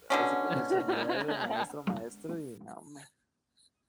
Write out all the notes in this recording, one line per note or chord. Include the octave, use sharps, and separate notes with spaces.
B2 D3 C#4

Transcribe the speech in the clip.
así que personalidad de maestro maestro y no, me.